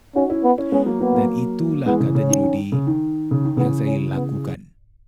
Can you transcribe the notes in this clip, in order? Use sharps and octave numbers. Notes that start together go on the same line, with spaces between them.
C#4 D#4 F#4
C#4 E4
B3
C#4 E4
G#3 B3 C#4
F#3 A#3
F#3 A#3 B3
F#3 A#3
E3 G#3 B3
C#3 E3
C#3 C#4
D#3
D#3
C#3
D#3
C#3
D#3
C#3 E3 B3
C#4
B3